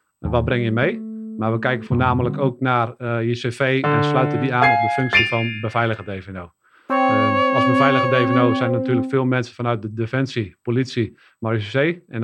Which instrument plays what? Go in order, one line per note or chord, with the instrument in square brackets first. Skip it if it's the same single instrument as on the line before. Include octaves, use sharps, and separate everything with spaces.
[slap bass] D#2
G3
A3
F2 G#2 C#3 A3
D3 G3 C4
[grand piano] D3
F5 G#5 G#6 C7
A6 C7 D7 D#7 F7
[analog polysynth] C4 [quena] C#5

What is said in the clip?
en wat breng je mee. Maar we kijken voornamelijk ook naar eh, je cv en sluiten die aan op de functie van beveiliger DVNO. Uh, als beveiliger DVNO zijn er natuurlijk veel mensen vanuit de defensie, politie, marechaussee en